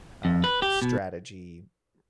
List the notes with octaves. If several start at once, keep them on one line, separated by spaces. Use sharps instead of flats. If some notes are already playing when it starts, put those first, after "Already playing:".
F2
B4
G4
B2